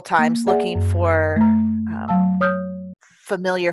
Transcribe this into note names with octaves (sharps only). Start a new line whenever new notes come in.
A#3
G#4 D5 E5 F#5 G#5
F#2
A3 A#5
F#3 F5 A5 E6
C#5 D#6 F6 G6